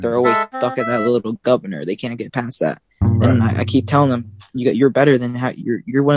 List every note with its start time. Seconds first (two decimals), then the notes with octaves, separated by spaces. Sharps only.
0.24 G#3 A4 E5
0.53 C4
0.79 E5
3.02 G2 A#2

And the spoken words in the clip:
they're always stuck at that little governor they can't get past that Right. And I, I, keep telling them, you got, you're better than how you're, you're one